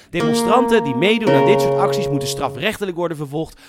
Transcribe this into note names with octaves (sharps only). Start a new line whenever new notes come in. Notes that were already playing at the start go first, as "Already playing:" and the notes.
A#3
C#3 A#4